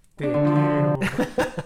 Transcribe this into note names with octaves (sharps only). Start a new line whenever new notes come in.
D4
D3
F3
F3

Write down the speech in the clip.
Te quiero.